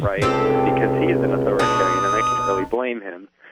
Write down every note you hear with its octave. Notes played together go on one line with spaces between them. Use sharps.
C#2 C3 C4 G4 A4
B2 D4 D#6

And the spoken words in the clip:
right and because he is an authoritarian and I can't really blame him